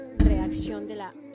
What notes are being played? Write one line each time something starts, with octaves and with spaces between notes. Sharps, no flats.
D#4